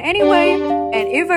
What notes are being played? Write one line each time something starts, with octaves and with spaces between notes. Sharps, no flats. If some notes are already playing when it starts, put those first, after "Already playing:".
D4 D5
G4
F5
G4